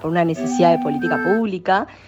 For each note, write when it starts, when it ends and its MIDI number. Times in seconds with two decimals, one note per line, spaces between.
0.36 1.30 59
0.36 0.48 67
0.36 0.48 73
0.36 0.48 76
0.50 0.99 79
1.02 1.34 69
1.02 1.34 91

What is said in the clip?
por una necesidad de política pública,